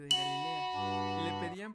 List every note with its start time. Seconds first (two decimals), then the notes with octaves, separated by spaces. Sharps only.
0.11 F#4 B5 F#7
0.73 G2 D4